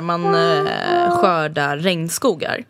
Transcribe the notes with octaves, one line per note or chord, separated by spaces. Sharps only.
G4
F4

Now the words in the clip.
man eh, skördar regnskogar.